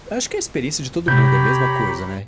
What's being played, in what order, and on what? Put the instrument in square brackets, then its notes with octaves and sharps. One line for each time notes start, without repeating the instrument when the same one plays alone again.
[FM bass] C3 [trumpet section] G4 C#5 A#5 [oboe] B5 [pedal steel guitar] G6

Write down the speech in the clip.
Acho que a experiência de todo mundo é a mesma coisa, né?